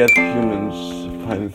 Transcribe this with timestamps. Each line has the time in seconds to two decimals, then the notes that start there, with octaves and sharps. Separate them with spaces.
0.08 D7
0.15 F3 C4 A4 D5 C7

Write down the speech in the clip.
as humans find